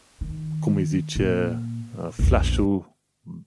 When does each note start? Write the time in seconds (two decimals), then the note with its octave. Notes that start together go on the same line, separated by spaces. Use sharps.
0.21 D#3
1.16 A#2
2.19 A#1 E2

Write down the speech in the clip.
cum îi zice, uh, flash-ul,